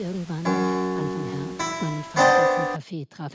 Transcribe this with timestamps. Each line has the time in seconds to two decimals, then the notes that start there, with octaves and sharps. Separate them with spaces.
0.45 F#2
1.60 E4
2.16 B3 C4 D4 D#5 A5